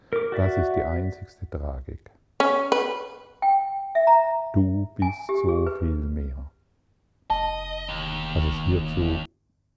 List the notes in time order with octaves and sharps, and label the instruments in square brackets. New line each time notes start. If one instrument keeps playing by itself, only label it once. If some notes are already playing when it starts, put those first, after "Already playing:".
[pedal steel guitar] A#4 D6
F#4 D5 E5
[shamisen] C#4
B4
[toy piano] G5
E5
A#5
G#5
G4
G#4
B4
[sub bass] F1 [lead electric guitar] D#5 [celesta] A5
[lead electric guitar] D#2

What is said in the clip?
Das ist die einzigste Tragik. Du bist so viel mehr, dass es hierzu